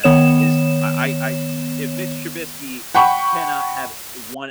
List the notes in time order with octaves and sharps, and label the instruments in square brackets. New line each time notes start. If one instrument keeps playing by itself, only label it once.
[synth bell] D#3 B3 C#5 E7
[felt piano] F#5 G5 B5 C#6